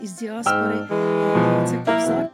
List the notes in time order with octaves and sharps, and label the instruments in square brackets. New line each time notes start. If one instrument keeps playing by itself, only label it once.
[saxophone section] G#2 [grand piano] G5 E6 F6
[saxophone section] E3 G#3
[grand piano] B2 F3
[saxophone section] A#3 [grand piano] E4
[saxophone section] E2 B2 F#3